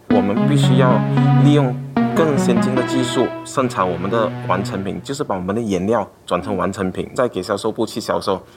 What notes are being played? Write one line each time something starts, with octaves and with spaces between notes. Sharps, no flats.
B3
C#3 G#3
F#3
G#3
B3
B2 A#3
G#3
F#3
G#3
E4
B2